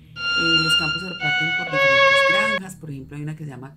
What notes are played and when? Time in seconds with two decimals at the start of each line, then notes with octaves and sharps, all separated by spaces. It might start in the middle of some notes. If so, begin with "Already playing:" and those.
0.19 F6
1.22 F#5
1.70 C#5